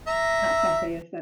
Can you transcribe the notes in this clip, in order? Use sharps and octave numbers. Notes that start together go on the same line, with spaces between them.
E5 A#5